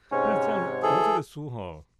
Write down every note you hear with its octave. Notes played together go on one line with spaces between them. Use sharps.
G#2 C3 C#4 C#5
E3 G#4 A4